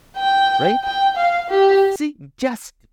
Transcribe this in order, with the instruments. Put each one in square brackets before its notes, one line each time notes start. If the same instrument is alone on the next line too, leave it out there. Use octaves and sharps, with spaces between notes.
[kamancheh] G5
G5
F5
G4